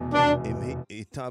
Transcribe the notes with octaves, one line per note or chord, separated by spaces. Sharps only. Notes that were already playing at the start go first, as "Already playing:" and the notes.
Already playing: F1 E2 B2
F1 E2 B2 D4